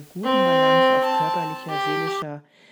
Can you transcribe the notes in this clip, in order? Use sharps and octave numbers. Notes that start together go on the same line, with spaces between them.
C4
A5
G4